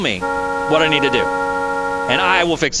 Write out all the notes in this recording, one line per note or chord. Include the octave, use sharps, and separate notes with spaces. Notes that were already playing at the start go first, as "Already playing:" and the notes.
C#4 A#4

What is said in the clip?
me what I need to do and I will fix